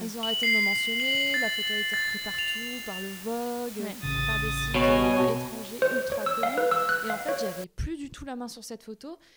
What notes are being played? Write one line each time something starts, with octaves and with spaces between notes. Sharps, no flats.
F#7
C7
F#7
A6
A6
F7
A1 C#3 D#6 A6
B2 C#5 D#5 G#5
C5
C#5
E6
F5
B4
E6
F#6
F5
C#5